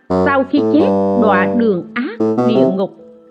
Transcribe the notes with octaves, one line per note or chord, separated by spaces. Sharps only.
F#2
A2
G2
A2
B2
C3